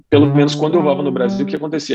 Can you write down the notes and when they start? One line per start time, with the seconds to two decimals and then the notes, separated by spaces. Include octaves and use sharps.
0.13 A2
0.24 C#3
0.35 D3
0.73 G3
0.80 F#3
1.25 G3